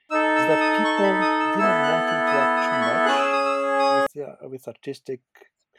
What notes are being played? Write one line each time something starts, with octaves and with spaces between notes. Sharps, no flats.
D#4 A4 E6
E6
E6
D#6
C#6
A5
B5
D#6
E6
B3 E4 A4 E6
F#6
F#6
D#6
E6
D#6
B5
C#6
C#4 G#4 F#6
E6
D#6
E6
D#6